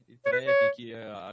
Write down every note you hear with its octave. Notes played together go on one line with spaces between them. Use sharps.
C#5
B4
C#5